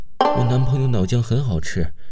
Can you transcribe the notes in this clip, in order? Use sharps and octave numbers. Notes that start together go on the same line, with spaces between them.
C4
D4